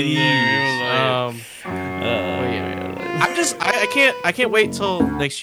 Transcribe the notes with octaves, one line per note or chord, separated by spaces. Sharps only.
A#5
F#2
F4
B4
A3
F#1
A#5
D2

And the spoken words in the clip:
is. is. Um, Uh, but yeah. man. I'm just I, I can't I can't wait till next